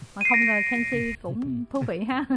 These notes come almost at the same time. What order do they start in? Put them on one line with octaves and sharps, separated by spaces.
D#7 C7 D7 A#6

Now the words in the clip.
Mà không ngờ Kenshi cũng thú vị ha.